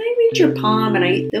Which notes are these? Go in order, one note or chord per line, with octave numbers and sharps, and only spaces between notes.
A#4
C3 A4
F4
F4
D#4
A4